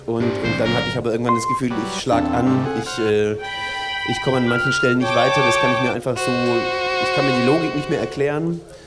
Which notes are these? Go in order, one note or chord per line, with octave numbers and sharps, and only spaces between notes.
G#2 C4 D4 G4
C2 A2 C3 E3 C5
G1 F#3 A#4
C6
F#3 G3 B4
E2 C4 D4 A4
G#2 G3 A3
G#4 A4 F#5
C5 F#5 F6
G5 B5
F6
C#5 G5 A5 D6
F#4 C5